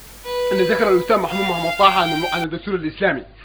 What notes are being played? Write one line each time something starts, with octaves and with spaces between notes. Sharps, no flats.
B4
F5
G5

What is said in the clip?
أن ذكر الأستاذ محمود محمد طه عن الدستور الإسلامي